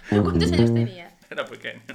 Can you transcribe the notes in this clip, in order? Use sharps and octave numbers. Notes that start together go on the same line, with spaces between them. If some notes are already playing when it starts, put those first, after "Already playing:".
G#2
F2
E2
F2
A#2